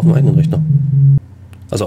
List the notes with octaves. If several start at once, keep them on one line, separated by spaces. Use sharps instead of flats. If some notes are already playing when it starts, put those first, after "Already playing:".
E3
C#3
D#3
D#3
C#3
C#3